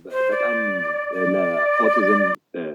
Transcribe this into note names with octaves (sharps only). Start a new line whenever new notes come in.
C5
D5
D5